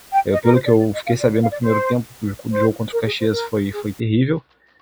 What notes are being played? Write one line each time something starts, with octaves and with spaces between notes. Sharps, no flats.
G5
D#5
A#4
C5
D5
D5
D#5
F5
D5
D5
F5
D5
C5
C5
A#4
G#4
C5
A#4
G#4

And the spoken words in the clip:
É, pelo que eu fiquei sabendo no primeiro tempo, o jogo contra o Caxias foi, foi terrível.